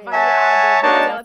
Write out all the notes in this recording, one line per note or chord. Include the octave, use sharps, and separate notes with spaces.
C#5 E5 F#5 G#5 A5
D4 D#4 F#4 C#5 A5